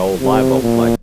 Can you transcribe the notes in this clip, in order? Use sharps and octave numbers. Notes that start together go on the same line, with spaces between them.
C3
A#2